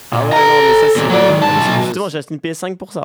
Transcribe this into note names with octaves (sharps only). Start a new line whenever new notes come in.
A#2
A4 A#5
D#2 A#2
F#3 D5
D#3
B1 A5